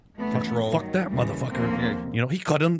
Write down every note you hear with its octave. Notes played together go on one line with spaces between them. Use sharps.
E2 C#3 E3 A3 B3
G2 D#3 F#3
D#2 C#3 E3 G3
D#2 D3 F3 A#3 C4